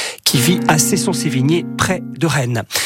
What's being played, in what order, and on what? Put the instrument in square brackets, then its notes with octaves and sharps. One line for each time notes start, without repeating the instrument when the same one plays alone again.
[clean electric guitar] C3 A#3